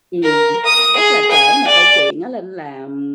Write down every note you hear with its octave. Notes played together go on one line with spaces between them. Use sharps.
A#4
D#6
G#4
G#5
D5